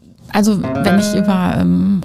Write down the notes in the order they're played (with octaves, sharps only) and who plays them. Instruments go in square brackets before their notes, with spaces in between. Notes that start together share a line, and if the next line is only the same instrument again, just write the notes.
[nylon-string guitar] C3
C#3
F3
G#3